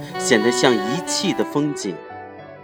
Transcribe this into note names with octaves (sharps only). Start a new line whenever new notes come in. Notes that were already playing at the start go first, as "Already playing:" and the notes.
F#4
D4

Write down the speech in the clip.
显得像遗弃的风景，